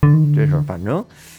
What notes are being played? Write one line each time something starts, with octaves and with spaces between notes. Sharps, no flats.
D3
D#3
D3